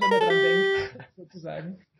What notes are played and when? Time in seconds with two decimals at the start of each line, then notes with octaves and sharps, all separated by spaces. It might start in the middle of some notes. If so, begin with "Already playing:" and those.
0.02 B5
0.11 A#4
0.21 A4
0.30 G4